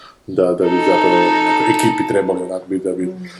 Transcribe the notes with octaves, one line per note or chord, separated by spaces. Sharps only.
D#4 A4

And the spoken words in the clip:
da, da bi zapravo nekoj ekipi trebali onak biti, da bi